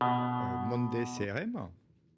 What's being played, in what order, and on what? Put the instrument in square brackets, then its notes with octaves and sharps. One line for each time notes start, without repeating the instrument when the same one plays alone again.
[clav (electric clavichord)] B2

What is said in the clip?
euh, Monday CRM.